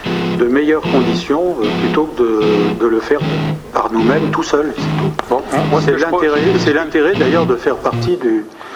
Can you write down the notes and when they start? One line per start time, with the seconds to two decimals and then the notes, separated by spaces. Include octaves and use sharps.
0.06 F3 G#3 B3
0.85 F3 G#3 B3
1.64 F3 G#3 B3
2.42 F3 G#3 B3
3.21 D#3 G#3 C#4
3.99 D#3 G#3 C#4
4.78 D#3 G#3 C#4
5.57 D#3 G#3 C#4
6.36 A#2 F3 G#3 B3 D#4
7.15 A#2 F3 G#3 B3 D#4
7.93 A#2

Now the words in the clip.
de meilleures conditions euh, plutôt que de, de le faire par nous-mêmes tout seul, c'est tout. c'est l'intérêt d'ailleurs de faire partie du,